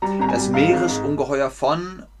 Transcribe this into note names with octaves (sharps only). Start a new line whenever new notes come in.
G3 A#5
G#1 A#5
G#5
G3
G#2 F5
G#1
G#2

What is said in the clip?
Das Meeresungeheuer von